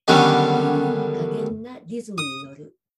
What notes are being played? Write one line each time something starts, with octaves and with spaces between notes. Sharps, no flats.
D3 D#3 F#3 G3 B3 C#4
D#6